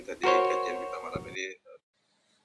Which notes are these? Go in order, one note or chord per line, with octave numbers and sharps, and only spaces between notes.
F#4 A#4 C5 C#5